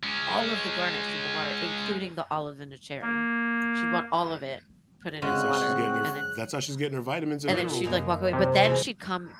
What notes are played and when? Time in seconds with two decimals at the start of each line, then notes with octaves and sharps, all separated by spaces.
0.03 G#3 C#4
3.02 A#3
5.22 C#3 G#3 C4 C#4 F#4 F#6
7.49 A#2
7.84 F#2 A#3 D#4
8.33 C3 C5
8.63 B2 E3 G#3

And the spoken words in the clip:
all of the garnish in the water, including the olive and the cherry. She'd want all of it, put it in That's the how water, she's getting her. and then that's how she's getting her vitamins and, and then minerals, she'd like walk away. But then she'd come.